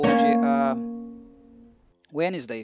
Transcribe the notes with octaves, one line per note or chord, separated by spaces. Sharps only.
A#3 C#4